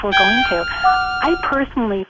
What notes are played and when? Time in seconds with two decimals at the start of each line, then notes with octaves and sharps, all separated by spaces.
0.12 G5 G#6
0.44 F6
0.84 F#5 D6 F#6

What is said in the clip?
we're going to. I personally